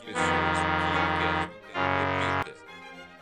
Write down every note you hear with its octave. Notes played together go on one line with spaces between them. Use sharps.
F2 D#3 B3
C#4
F#2 C#3 F4